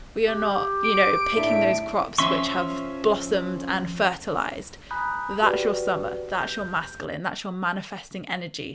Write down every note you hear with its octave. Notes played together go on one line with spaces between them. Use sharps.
G4
D7
A2 D4 E4
F3 C#4 E5 C6 C#6
G#5 A#5 B5 D#6 F#6 G6
F#4 G4 B4 D5
G6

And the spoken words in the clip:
We are not, you know, picking those crops which have blossomed and fertilized. That's your summer, that's your masculine, that's your manifesting energy.